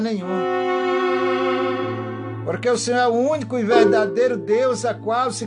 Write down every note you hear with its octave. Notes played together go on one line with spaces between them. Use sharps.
C4 F#4
E4 G4 G#4 C5